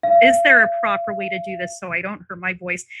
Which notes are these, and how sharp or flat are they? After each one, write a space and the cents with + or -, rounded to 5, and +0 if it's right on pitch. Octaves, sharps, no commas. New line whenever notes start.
F5 -45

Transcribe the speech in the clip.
is there a proper way to do this so I don't hurt my voice?